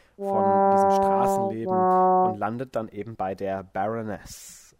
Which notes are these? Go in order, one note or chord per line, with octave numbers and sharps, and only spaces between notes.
G3
F#3